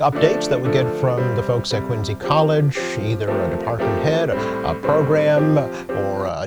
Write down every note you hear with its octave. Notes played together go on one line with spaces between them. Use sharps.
D3 F3 A3 D4 A4
D3 F3 A3 D4 A4
C3 G3 C4
C3 G3 C4
F3 C4 G4
F3 C4 G4
F3 A3 C4 G4 A#4
F3 A3 C4 G4 A#4
A2 G3 C4
A2 G3 C4
F3 C4 G4
F3 C4 G4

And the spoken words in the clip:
updates that we get from the folks at Quincy College, either a department head, a, a program, or a